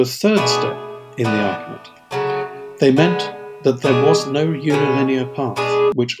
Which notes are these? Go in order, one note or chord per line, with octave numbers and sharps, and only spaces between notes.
B2 A3 D4 G#4
A2 E3 B3 D4
C#3 F#3 A3
D3 G#3 B3
B2 G#3 D4 G#4
B2 G#3 C#4
B2 G#3 D4 G#4